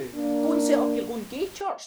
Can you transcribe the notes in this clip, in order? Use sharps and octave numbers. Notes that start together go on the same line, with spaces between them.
A#3 D4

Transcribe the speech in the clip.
you. Go and set up your own gay church.